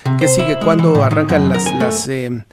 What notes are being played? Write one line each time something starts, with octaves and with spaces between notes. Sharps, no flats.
C3
C5
E4
G#3
E3
A2
D#3
F#2
A#4
G#5
A3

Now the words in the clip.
qué sigue? ¿Cuándo arrancan las, las eh,